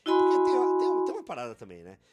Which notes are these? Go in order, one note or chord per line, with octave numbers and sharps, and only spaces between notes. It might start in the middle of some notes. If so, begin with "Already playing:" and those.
E4 F#4 D#5 G#5 B5 C6